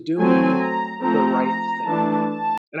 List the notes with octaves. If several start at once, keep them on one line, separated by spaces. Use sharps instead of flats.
F#3 A3 C4 G#5
A#5
F3 A3 C4 A#5
A#5
E3 A3 D4 A5
A5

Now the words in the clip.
doing the right thing. And